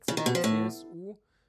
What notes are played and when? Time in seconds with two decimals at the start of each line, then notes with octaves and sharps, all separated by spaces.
0.08 C#3
0.17 D#3
0.26 B2
0.35 F3
0.44 A2